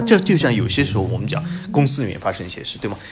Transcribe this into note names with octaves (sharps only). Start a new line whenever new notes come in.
A#3
A3
F#3
D#3
C#3
A#2
F#2
F#2
A2
C3
A#2
C#3
D#3
F3
F#3
A3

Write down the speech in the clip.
这就像有些时候我们讲公司里面发生一些事，对吗？